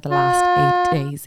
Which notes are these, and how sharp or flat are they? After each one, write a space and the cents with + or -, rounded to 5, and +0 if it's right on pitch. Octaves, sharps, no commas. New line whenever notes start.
F4 +35